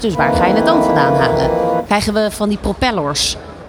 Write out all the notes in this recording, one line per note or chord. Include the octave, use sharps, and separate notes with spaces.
F2 D#3 E3 A#3 B4